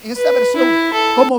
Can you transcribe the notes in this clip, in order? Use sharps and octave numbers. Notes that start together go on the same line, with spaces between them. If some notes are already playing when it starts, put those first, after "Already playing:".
B4
E4
A4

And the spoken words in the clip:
esta versión, como